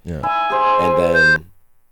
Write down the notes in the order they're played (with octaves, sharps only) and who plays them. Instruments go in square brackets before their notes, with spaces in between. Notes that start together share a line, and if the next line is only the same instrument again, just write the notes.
[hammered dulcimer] E4 [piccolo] G#5
[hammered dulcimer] G#4 C5
[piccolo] G6